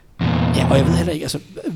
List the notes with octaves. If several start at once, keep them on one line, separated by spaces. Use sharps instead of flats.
E2 A#2